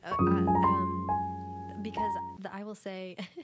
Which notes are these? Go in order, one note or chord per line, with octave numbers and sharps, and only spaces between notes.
C#6
F#2 F3 G#3 D#6
G#5
A#5
C6
G#5
A#5